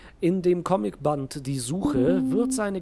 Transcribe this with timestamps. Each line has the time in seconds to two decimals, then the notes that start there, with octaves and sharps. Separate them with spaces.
1.84 D4
1.96 C4
2.08 C4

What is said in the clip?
In dem Comicband Die Suche wird seine